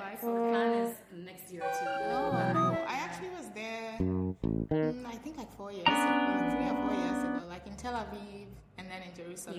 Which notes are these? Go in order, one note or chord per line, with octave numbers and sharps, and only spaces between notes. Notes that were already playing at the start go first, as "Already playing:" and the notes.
A#3
B4 C#5 G5
C#5 F6
G#4
B2 E3 F#3 G5
E4 D#6
E5
F#2
A1
D#3
B3 C#4 D4 A#5